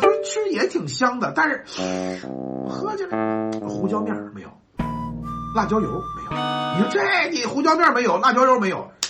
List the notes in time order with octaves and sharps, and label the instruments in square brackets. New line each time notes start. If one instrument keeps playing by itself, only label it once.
[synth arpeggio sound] G4 A4 D5
[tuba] F#2
C2
A2
G#2
[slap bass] A#1 D#3 A#3 [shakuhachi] B5
[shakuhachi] D6
[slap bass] D3 [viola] B3 F#5 [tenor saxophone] D#4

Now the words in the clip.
说吃也挺香的，但是喝起来胡椒面没有，辣椒油没有。你说这你胡椒面没有，辣椒油没有。